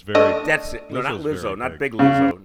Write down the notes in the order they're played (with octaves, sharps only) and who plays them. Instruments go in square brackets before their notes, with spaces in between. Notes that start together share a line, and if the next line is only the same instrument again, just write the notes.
[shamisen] A3 D4 D#5
[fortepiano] C#3